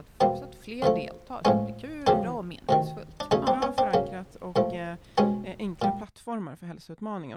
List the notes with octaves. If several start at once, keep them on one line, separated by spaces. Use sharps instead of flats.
E2 B2 G3 A#3 C4
F2 D3 F3 A3
A2 F3 G#3 B3 C#4
E2 C#3 F#3 A#3 C4 D4
D2 C3 D#3
D4
E2 C#3 F#3 A3 C#4 D#4
C4 D4
B3 C#4
C4 D4
F#2 C#3 F#3 A#3
C2 A#2 F3 A3
C2 B2 G#3 B3 C#4
A#2 G3